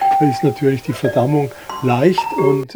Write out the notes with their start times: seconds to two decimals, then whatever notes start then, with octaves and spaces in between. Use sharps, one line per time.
0.01 G5
1.05 D5
1.70 C6
2.18 A#5
2.38 G4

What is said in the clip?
da ist natürlich die Verdammung leicht und